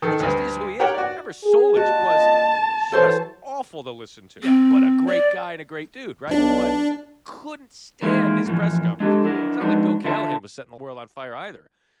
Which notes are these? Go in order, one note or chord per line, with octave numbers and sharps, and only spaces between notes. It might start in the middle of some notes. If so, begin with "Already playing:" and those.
D#3 A4
D2 G2
G4 A#4 C#5 F#5 G5
F#4 D5
G#4
A#2 F#4 D#5 A5
E3 F#3 A4 C5 C#5
C4
D5
B1 D4
D#3 E3 G#3 A#3 E4
F#2 A2 E3 F3
G#3 D4 G4 A4
F#3 D4 E4 A#4
F2 G#3 D4 D#4 F#4 B4
D3 F4 E5 A5